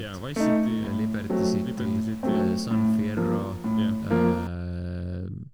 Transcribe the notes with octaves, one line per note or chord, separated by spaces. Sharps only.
A3 D#4
A2
F#3 A3 C4
A2
F#3 A3 C4
A2
F3 A#3
A2
F3 A#3